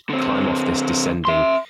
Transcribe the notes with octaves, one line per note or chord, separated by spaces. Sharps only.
D3 C4
E5 C6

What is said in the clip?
climb off this descending